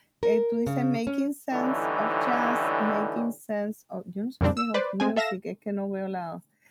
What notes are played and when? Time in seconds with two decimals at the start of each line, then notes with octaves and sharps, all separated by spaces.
0.23 A#4
0.67 C#3
1.07 C#4
1.52 A2 D3 E3 G3 C#4 D#4
4.41 F2 A#2 C#3 G3 C4 D4
4.57 E6
4.74 B4 C5 D5
5.00 G#3 C4 G#5
5.16 A4 E5 F5 A#6 E7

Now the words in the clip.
Eh, tú dices Making Sense of Jazz, Making Sense of, yo no sé si es of Music, es que no veo la,